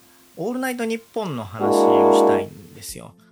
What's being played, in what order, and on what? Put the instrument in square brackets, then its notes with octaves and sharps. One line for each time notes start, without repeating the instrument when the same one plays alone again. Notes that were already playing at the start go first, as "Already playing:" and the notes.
[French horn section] G#3 A#3 D4 E4 F#4 A#4